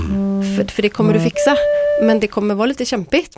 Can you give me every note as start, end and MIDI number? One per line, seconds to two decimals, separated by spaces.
0.06 0.62 55
0.99 1.28 52
1.35 2.14 74